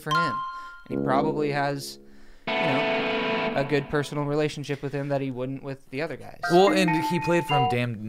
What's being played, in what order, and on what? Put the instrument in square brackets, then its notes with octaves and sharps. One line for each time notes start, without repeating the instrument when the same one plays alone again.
[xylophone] C6 F6
[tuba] C#2
[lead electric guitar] A3 B3
[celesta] F5 D#6 F6 G6
D#4 A#6 C7
A5 A#6 C#7 D#7
A5
D#7
A#4 F#5 B5 C7 F7